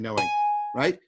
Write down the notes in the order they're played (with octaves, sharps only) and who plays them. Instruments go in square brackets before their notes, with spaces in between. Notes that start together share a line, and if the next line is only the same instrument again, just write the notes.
[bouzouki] G#5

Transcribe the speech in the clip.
knowing right?